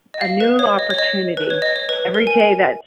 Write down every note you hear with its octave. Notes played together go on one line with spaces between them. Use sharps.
D#5
F5
B4
C#5
D#5
C#5
D#5
B4
C#5
D#5
C#5
B4
A#4
G#5
G#5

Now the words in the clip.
a new opportunity. Every day that